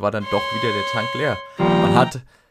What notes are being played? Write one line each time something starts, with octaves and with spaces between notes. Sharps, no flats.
C#5 C6
D#2 F3 G3 G5 A#5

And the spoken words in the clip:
war dann doch wieder der Tank leer. Man hat,